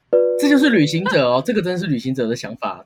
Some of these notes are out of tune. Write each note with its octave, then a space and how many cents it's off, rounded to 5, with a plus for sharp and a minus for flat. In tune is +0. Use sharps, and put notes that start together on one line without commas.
F4 +40 B4 -5 D5 +0